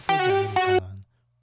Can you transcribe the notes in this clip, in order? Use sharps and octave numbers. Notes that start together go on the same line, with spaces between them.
G4
F#4
G4
F#4